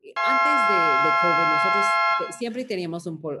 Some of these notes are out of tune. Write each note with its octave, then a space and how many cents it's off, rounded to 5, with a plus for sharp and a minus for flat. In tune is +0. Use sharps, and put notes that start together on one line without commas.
F5 -45 G#5 +15 C6 +25